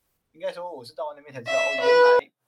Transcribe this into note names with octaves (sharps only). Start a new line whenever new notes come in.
E5
B4